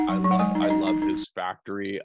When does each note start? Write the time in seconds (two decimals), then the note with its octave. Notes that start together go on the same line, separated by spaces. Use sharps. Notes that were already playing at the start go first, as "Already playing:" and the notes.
Already playing: D#4 F#5
0.09 F#3
0.24 F#3
0.31 F#5
0.39 G#3 G#5
0.55 D#4
0.63 D#5
0.70 D#4
0.87 D#4
1.02 D#4